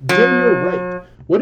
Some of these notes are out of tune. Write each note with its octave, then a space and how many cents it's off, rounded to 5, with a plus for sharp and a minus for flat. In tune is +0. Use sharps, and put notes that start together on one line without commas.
F#3 -45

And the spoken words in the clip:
Daniel Wright. What